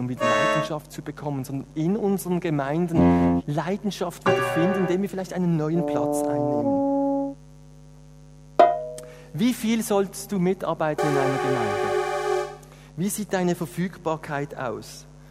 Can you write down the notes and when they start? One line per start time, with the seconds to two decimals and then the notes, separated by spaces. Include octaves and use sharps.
0.21 A3 D#4 C#5
2.96 F2
4.26 B2 G4 C#5 D6
5.75 D3
6.63 C#4
8.59 B4 D#5 F5
10.98 F#4 G#4 D5 G5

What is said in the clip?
um wieder Leidenschaft zu bekommen, sondern in unseren Gemeinden Leidenschaft wieder finden, indem wir vielleicht einen neuen Platz einnehmen. Wie viel sollst du mitarbeiten in einer Gemeinde? Wie sieht deine Verfügbarkeit aus?